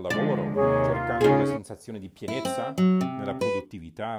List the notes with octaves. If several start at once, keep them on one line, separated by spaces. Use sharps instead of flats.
D3 F3 G#3 D5
D#2 C3 G#4 C#5
F4
C#3 C#4 D#4 G#4
E4
C4
F#3
C3
B4